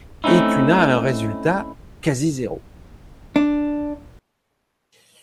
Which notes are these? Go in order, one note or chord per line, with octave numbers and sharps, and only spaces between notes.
A3 C4 C#4 D#4 E4
D4